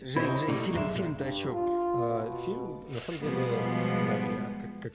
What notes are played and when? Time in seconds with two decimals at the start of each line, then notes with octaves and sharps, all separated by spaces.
0.16 E4 C5 C#5 D#5
0.48 B2 G3 A3 A#3 D#4
0.73 B1 F#2 A2 G#3 E5
1.20 G2
1.52 F4
2.07 B2
3.21 B2 F3 G3 G#3 B3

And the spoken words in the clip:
Жень, но- Жень, фильм, фильм-то о чем? а, Фильм, на самом деле, да, я, как, как